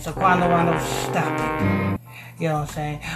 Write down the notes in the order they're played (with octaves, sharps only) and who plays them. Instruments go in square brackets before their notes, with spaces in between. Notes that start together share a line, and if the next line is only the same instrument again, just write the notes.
[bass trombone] D#2 [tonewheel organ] C3 G4 B4
[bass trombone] G1
D#3
[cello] G2 F3 [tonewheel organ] C3 A#4 D#6